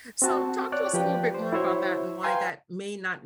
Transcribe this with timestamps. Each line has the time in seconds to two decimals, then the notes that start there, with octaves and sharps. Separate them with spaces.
0.22 C4 F#4 A5
0.72 C#5 D5 F#6
0.94 F3 G4 B4 D5 G5
1.34 C5
1.53 E4 F#4 C5 C#5 E5
2.23 B4 F5 G5 G#5 A#5 C6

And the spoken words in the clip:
So, talk to us a little bit more about that and why that may not